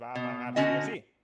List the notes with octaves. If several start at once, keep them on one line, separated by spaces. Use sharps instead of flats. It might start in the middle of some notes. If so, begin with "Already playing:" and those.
B2
D3 C#4 F#4 D#5